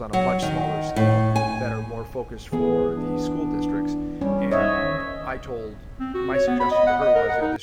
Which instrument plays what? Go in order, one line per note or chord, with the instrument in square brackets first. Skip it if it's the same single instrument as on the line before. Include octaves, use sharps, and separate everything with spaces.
[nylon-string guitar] F#3
D#3
A2
G#5
[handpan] E3 B3 [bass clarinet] G#4
[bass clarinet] D4
[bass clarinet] G3 [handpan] C#4
[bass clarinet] G#2 [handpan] C#5 D#5 E5
[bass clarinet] D#3
[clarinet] C4
F#4
C#5
B3
B5
D#5
F#5
D#5
A#4
F#5
D#4